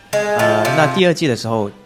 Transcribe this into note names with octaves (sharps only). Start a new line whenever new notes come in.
G#3
F3
C3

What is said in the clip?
呃，那第二季的时候，